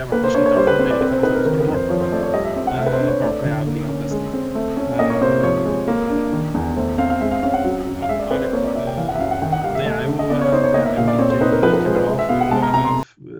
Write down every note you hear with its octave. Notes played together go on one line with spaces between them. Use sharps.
A#3 B4
C5
D4 C#5
C#5
G3 C5
B4
C4 C5
D5
C4 B4
C5
D#4 B4
A#4
D#3 A#4
B4
F2
C5
F3 C#5
C5
A3 D5
C#5
G3 D#5
E5
C4 E5
F#5
A3 E5
B4
C5
D4
C#5
A3 D5
D3
A#3
C#4
G#3
C4
A3
C#4
A#3 D#5
C#5
C3 C5
F3 C#5
G#3
A#3
D4
D#3
E2
A3 C5
C4 F5
F5
G#3 E5
F5
C#4 F5
F#5
F#3
F#2
F5
G#3 E5
D5
C4 B4
C5
A#3 C#5
D5
C3 E5
G5
E3 F5
F#5
E5
F#2 F5
F#5
D#3 G5
F#5
G3 F5
E5
A3 D#5
C#3
D#5
B3 D5
C#5
D#4 C5
C#5
A#3 D#5
E5
A#2 F5
D5
C4 C#5
C5
D#4 B4
A#4
F3 B4
B4
G#3 C5
B4
G#3
E5
B3 F5
F#5
G#3 A5
A#5
C3 A#5
C6